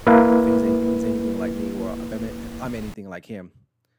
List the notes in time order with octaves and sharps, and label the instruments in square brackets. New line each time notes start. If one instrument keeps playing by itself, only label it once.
[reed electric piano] A#3 E4 B4